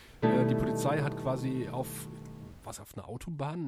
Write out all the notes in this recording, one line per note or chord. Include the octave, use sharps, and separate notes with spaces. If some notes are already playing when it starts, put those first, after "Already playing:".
B2 D#3 G3 A3 E4 A4